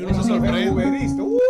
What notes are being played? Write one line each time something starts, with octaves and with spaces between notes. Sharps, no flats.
E1 E2 C#3 G3
A#3
E1 E2 C#3
E1 E2 C#3 C#4
A#3
C#4
E1 E2 C#3